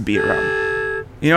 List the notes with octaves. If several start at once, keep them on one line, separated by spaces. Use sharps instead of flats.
G4 A4 G#6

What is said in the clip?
be around. You know